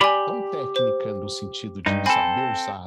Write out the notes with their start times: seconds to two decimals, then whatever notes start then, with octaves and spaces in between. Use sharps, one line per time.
0.01 G4 D5 G#5 B5
0.76 C5
1.86 G2 D#4
2.06 C4 A4 G#5 B5